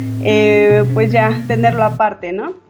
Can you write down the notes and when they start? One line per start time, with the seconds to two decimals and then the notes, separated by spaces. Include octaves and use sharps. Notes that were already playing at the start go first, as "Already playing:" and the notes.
Already playing: A2 C4
0.30 C#4
0.70 B2 D4
0.90 C#4
1.10 B3
1.30 A#3
1.50 B2 A3
1.71 E3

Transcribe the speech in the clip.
eh, pues ya tenerlo aparte, ¿no?